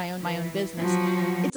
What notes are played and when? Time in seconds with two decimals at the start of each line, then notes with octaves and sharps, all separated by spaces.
0.20 E3
0.78 F3 F#3 F#4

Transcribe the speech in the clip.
i own my own business. It's